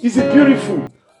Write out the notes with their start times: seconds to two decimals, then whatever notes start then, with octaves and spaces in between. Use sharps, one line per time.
0.14 F#3
0.18 C#3 E3 C#4
0.30 G#3
0.37 D3 F#3 C#4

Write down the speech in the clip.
Is it beautiful?